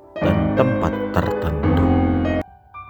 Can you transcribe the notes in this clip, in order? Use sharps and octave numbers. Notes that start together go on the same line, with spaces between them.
D#5
G#1 G#2 D#3 D5
C5
B4
B4
G#4
F1 F2 D#3 B3
D#5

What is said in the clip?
dan tempat tertentu.